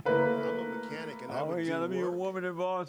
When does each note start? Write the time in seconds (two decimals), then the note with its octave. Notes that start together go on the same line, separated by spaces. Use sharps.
0.05 A3 A#3 E4 A#4 B4 F5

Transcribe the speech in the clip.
I'm a mechanic, and I oh, would yeah, do let me a work, woman involved